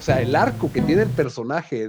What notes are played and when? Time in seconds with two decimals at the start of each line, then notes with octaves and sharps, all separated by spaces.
0.09 A2 C3 F3
0.78 D#3 F3 G#3 B3
0.96 B2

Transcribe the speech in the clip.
sea, el arco que tiene el personaje